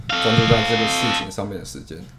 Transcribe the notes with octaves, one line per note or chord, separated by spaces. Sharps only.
A4 F5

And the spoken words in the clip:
专注在这个事情上面的时间。